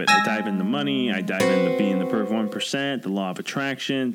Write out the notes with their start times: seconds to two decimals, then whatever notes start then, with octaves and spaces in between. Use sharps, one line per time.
0.07 G#3 G#5 E6 A#6
1.40 C4 F#4 B4 C5